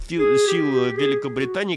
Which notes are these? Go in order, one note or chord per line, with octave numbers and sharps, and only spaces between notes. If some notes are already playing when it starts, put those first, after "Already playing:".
G#4
G4
G4
G#4
F#4